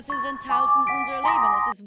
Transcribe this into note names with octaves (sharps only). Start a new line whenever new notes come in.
C#6 A6
G#5 C#6 D6
F#5 B6 D7
G#5 A#5 C6 D6 D#6 A#6